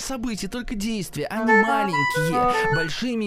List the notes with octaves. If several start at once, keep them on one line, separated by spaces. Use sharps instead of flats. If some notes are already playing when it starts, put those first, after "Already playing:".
A3
A4
C#4
B5
B4
B3
A4
F#6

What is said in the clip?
события, только действия. Они маленькие. Большими